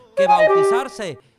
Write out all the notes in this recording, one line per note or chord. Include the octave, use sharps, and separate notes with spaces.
C#5
G#5
D#5
G4